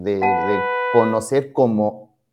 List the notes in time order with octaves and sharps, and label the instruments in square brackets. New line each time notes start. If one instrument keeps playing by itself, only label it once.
[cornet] B4 [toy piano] F#5 A5